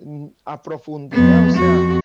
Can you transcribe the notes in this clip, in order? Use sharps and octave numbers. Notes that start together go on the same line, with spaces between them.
F2 B3
F2 F#4